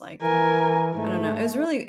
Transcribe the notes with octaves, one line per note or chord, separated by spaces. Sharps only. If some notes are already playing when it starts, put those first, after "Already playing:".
E3 A#4 G#5
G#2 A3